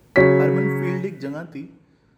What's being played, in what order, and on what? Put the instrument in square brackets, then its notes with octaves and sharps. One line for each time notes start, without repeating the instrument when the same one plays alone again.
[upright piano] C#3 F#3 C#5 B6